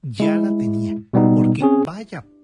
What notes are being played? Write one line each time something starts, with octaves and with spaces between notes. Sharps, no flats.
G#3 E4
B2 G3 B3 D#4
C4 C#4 G#4